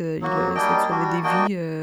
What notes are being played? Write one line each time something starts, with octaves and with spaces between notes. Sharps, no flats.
F#3 A#3 F#4
G3 A#3 D4 D#5 G5
G3 D4 F#4
A#3 D4 F#4 D#5 G5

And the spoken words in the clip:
il essaie de sauver des vies,